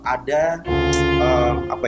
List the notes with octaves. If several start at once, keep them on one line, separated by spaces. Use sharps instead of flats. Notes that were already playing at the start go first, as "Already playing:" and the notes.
D2 C#3 F4